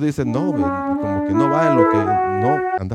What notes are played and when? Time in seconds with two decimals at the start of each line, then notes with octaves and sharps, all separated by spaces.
0.22 D4
0.49 D4
0.59 C#4
0.95 D4
1.32 E4
1.76 B4
1.85 A4
1.95 G#4
2.06 F#4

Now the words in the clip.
dices, no, como que no va en lo que, no, anda